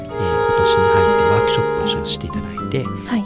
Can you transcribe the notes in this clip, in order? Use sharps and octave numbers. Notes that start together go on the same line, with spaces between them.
G#4 A#4